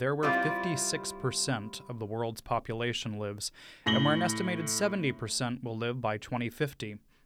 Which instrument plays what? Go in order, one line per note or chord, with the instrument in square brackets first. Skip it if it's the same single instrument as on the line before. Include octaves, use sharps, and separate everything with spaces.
[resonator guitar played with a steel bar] G3 C4 E4 F4 B4
[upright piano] A2 A#6 F#7 G7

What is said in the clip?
They're where 56% of the world's population lives, and where an estimated 70% will live by 2050.